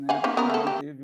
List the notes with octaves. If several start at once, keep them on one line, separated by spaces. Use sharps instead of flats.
F5 F#5 G#5
A#3 C#4 D#4
B3 A#4
A3 A4
G4